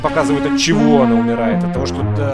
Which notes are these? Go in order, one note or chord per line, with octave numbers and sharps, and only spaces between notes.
C#4
C#4
G#3
A#3
F3
F2
G#2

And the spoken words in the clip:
показывают, от чего она умирает. От того, что э,